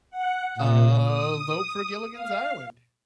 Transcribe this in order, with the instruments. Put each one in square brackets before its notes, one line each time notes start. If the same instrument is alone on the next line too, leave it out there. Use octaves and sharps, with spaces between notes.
[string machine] F#5
A#2
D#6
F5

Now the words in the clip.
Uh, vote for Gilligan's Island.